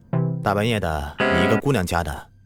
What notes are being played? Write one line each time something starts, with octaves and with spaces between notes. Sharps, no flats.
C3 E3
C3 G#3 B3 C#4